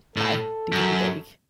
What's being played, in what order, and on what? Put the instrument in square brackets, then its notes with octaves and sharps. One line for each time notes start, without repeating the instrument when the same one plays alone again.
[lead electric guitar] A2 [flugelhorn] A4
[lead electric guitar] F#2